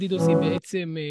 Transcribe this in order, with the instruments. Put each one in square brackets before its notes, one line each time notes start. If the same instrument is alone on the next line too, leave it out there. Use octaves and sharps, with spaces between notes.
[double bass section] G#2 F#3 C#4 [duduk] E3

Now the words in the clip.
דידוס היא בעצם